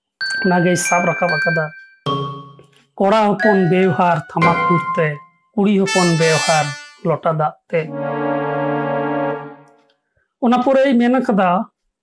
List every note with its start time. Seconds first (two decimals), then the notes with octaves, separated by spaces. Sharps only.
0.21 G6
0.85 D7
1.29 G6
2.06 C#3 C#6
3.40 E5 F#5 G#6
4.42 G2 C3 F5 G5 C6 F#6 D7
5.86 A4
6.20 D4
7.79 D3 A#3 C#4